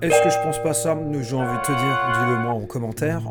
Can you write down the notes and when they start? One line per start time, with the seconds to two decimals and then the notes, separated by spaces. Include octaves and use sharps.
0.10 A#4 D5 G5
1.41 F4 C#5 F#5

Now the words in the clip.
Est-ce que je pense pas ça? J'ai envie de te dire, dis-le moi en commentaire.